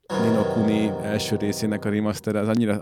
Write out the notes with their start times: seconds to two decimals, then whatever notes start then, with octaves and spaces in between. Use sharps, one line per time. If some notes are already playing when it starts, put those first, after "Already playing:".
0.10 F#2 C3 D#3 E3 F#3